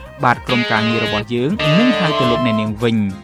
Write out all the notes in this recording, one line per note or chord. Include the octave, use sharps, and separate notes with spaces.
G#3
D3 D#5
E5 C6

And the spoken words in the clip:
បាទក្រុមការងាររបស់យើងនឹងហៅទៅលោកអ្នកនាងវិញ